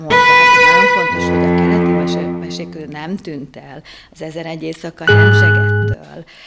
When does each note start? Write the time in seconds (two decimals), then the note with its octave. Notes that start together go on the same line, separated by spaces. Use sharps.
0.11 B4
1.13 F2
5.08 G#2 G#4 F#6